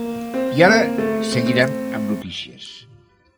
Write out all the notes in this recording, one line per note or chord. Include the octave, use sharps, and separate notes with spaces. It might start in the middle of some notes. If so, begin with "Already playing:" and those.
Already playing: A#3
C4
A#3
A3
C4
C4